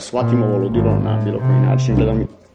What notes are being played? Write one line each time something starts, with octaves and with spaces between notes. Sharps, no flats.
A#2
G#1
A2
C3
C2